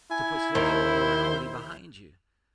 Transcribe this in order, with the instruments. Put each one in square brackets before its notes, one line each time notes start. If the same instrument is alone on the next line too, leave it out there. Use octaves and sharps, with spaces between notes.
[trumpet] E4 [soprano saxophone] G#5
[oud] D#2 D#3 [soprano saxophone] C5